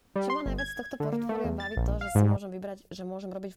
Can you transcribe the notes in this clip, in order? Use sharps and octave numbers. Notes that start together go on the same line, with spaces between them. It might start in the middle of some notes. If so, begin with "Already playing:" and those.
G3
C6
G1
G#6
D3
A#3
A3
E2
A6
A#1
F5
G#2